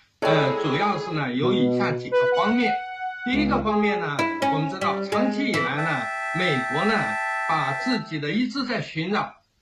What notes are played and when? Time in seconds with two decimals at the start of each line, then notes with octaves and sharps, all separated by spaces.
0.22 G#3 E4 G#4 A4 C#5 D5 G5
1.42 B2
2.11 B4
2.32 F#5
3.32 C#2
3.67 G#4
4.19 E4
4.42 C#4
4.81 G3
5.12 G#3
5.54 E3
5.78 E5 G5 A5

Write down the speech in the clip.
呃，主要是呢有以下几个方面。第一个方面呢，我们知道长期以来呢，美国呢把自己的一直在寻找